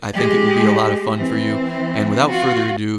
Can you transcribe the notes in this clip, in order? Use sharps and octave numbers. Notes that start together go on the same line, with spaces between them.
G#3 G4
E3 C4
F4 F#4